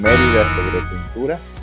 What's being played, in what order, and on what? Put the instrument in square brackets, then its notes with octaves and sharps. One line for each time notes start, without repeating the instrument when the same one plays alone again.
[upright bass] F1 [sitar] D#3 E3 A#3 [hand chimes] D#6 F#6 C#7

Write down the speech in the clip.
Mérida sobre pintura